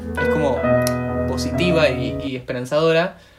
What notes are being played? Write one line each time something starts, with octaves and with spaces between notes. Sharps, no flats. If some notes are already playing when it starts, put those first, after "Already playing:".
Already playing: E2
A#3 B4
E5
B2 D#5
E2 D#5
C#3 E5
D#5
E5
E5
C#3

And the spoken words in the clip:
Es como positiva y, y esperanzadora,